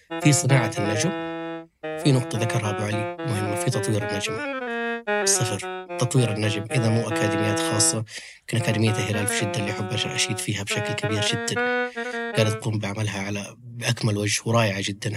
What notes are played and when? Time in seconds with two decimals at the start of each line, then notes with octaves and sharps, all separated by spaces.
0.11 E3
0.22 F3
0.49 E3
0.76 F3
0.85 E3
0.94 D#3
1.03 E3
1.84 D#3
2.03 F3
2.12 E3
2.33 E3
2.39 F3
2.65 F#3
2.92 F3
3.18 E3
3.35 F#3
3.46 F3
3.72 G3
4.00 G#3
4.26 A3
4.38 D4
4.46 C#4
4.53 C4
4.61 B3
4.67 A#3
5.07 G#3
5.23 G3
5.35 F#3
5.62 F#3
5.89 F3
6.16 D#3
6.43 E3
6.70 D#3
6.78 E3
6.87 D#3
7.11 E3
8.59 F3
8.86 F#3
9.13 A#3
9.21 B3
9.29 A#3
9.40 F3
9.59 F3
9.67 F#3
10.71 A3
10.75 G#3
11.03 G#3
11.09 A3
11.16 G#3
11.29 A#3
11.56 B3
11.96 A#3
12.05 B3
12.13 A#3
12.33 G#3
12.37 A3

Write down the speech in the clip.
في صناعة النجم. في نقطة ذكرها أبو علي مهمة في تطوير النجم. صفر. تطوير النجم. إذا مو أكاديميات خاصة يمكن أكاديمية الهلال في جدة اللي أحب أشيد فيها بشكل كبير جدا. قاعدة تقوم بعملها على بأكمل وجه ورائعة جدا.